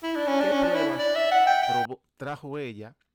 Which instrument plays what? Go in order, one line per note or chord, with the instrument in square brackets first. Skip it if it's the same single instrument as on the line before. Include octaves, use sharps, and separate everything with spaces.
[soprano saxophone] E4
D4
C#4
D4
C#4
D4
E4
D5
E5
F#5
G5
G5